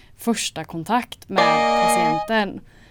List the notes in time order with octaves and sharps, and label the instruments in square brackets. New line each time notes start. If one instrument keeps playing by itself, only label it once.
[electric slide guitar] A#3 [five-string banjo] D5 [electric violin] D#5 [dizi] G#5